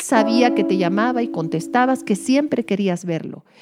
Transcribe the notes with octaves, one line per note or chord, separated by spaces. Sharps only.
C#4 E4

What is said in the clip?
sabía que te llamaba y contestabas que siempre querías verlo.